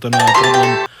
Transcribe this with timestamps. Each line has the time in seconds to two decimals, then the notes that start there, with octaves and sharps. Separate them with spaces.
0.13 G5
0.20 A5
0.27 A#5
0.34 A3 E4 G4 C6
0.44 A5
0.54 G5
0.63 A4